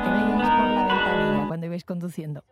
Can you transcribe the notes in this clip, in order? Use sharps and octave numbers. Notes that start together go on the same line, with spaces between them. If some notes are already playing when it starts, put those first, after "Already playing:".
Already playing: G#3 B3 D4 G#4
B3 D#4 A#4
G#3 D4 F#4 B4